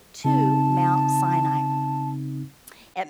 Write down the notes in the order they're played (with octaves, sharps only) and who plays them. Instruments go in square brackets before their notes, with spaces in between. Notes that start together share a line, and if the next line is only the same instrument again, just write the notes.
[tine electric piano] C#3 C4 D#4 [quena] A5